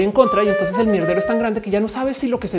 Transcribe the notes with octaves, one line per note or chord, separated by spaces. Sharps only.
D6
D5
B4
D#5
D#5